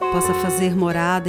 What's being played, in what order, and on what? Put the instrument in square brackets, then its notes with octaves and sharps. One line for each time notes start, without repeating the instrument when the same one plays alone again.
[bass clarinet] F#4 [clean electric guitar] C5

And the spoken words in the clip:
possa fazer morada